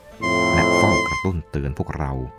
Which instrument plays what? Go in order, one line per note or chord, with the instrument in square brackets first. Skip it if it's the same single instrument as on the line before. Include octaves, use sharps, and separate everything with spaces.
[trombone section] F2 A2 [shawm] C6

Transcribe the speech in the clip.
และเฝ้ากระตุ้นเตือนพวกเรา